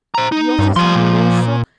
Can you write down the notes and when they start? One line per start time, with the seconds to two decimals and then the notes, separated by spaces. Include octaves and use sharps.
0.15 C5 A#5
0.32 D#4
0.59 G2
0.76 F3 G3 C6
0.95 A#2